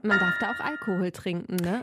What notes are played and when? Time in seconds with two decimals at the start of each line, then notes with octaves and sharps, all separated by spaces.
0.11 F6 A6 A#6